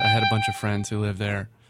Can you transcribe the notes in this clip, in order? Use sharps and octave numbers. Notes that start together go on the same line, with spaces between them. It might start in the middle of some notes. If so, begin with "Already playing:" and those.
Already playing: G5